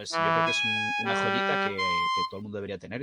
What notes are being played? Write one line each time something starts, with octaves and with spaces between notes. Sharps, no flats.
E3
G#5
G3
C6